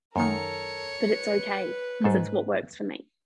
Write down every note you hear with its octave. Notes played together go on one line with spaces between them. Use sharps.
F#2 D#3 A4 A#4 C#5 C#7
B4
G#2 A4 C5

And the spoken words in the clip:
Mm. But it's okay because Mm. it's what works for me.